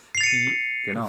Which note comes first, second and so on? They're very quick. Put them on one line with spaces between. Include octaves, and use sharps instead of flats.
C7 F7 A6 C#7 D#7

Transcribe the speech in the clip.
die, genau.